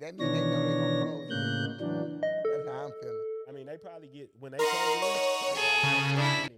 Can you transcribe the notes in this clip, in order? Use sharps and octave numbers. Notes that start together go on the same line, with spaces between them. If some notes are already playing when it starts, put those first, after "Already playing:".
B2 D#3 E3 D4 C#5 A#6
A2 C#3 A#3 F#6 G6
E3 F#3 D4
D#5
A4
D#4 A#4 F#5 A#5 C6
C#5
G#4 A4
C#3
D4 E4